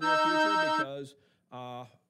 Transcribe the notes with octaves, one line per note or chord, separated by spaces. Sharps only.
D#4 E6 G6